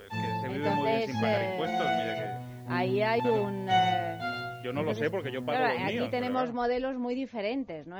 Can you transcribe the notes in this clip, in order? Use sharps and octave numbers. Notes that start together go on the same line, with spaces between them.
A2 F3 A5
A2 F3 A5
A2 F3 G#5
A2 F3 F#5
B2
B2
B2 A5
A2 F3 F#5
B2 F5
A2 F3
B2
A2 F3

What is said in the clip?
Es que se vive muy bien sin Entonces, pagar eh, impuestos. Mire que Ahí hay Claro. un... eh, yo no entonces, lo sé porque yo pago claro, los aquí míos. pero tenemos modelos muy diferentes, ¿no?